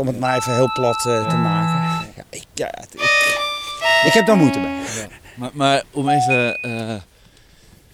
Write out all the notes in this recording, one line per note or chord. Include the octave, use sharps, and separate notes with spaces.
A5 E6
E3
D5 D#5
D6
E5 A#5
C#4
F#5
D#7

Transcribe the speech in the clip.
om het maar even heel plat te maken. Ja, ik, ja, ik, ik heb daar moeite mee. Maar, maar om even. Uh,